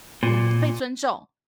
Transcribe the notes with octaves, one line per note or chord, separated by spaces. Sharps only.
A#2